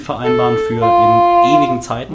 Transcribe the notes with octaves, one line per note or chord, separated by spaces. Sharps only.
A4
F4